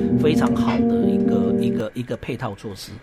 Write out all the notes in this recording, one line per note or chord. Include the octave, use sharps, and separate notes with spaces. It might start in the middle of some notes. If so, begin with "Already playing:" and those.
Already playing: E2 G3 A#3
B2
A#3
A#3
A#3
G3
A#3
G3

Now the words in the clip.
非常好的一个一个一个配套措施。